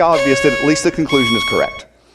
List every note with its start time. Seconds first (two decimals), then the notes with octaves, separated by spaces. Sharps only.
0.13 C#5
1.09 C#6